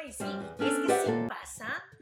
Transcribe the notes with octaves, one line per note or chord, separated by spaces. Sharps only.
F#2 G3 C4
E2
B3 C#4 D4 A4
G4 B4 C5 D5 E5 F#5
D#2 A#2 G#3 A#3 A4